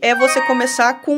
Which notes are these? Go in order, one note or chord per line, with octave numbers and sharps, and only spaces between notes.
G5
C#6
D#5
A#5